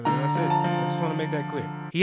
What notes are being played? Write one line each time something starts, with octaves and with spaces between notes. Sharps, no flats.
D3 A#5
F3
A5
F3